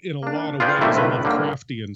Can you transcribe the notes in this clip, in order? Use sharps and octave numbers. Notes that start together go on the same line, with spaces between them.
A#3 D4
F4 G#4 B4 D5 G5 G#5
D#3 G3 A3 A#3 C4 E4
C#2 B4
D3 G3 A#3